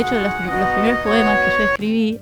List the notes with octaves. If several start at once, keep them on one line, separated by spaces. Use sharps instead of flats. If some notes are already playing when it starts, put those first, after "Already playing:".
Already playing: G#3 D#4 F#4 F#5
B3 D#4 F#4 D#5
B3 F#4 C#5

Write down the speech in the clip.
hecho los, prim- los primeros poemas que yo escribí